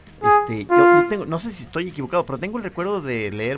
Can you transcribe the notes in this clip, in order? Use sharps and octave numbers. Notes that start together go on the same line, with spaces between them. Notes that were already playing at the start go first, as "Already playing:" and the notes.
G#4
F4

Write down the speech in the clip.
Este, yo, yo tengo, no sé si estoy equivocado, pero tengo el recuerdo de leer